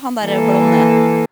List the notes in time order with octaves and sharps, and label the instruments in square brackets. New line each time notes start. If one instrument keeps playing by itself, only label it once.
[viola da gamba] E3 A#3 A4